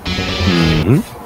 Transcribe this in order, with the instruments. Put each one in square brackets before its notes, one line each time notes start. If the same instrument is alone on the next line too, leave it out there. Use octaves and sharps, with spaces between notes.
[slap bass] F2 [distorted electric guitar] F#3
[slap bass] F#2
[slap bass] F#2 [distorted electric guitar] G3
[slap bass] F2 [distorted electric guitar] A3
[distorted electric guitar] G#3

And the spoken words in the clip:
Mm-hmm.